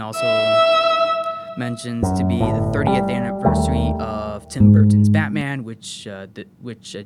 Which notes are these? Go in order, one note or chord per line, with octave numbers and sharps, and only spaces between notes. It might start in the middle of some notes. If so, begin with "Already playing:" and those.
E5 E6
F#2
G1 A2
G3
D#2 D#3 G3 A3
G#2